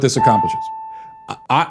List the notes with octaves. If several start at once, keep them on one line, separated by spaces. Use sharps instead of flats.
A5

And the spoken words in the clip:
this accomplishes. I,